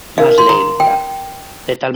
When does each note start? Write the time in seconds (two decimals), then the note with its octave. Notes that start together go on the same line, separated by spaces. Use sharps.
0.18 D#4 A#4 F5
0.38 C6
0.49 A#5
0.80 G5